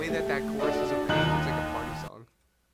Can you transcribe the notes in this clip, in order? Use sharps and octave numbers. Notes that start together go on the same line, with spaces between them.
A3 G4
D4 F#4 A4 D5 D#5
D#2 D#5 A#5 F#6 F#7